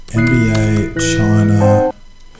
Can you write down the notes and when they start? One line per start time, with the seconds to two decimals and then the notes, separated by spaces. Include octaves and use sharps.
0.15 G#1 E4 D#6 F#6 C7
0.95 A1 A2 E3 E4 F#6 A#6
1.60 C4 D#4 C5 F#5 G5 A5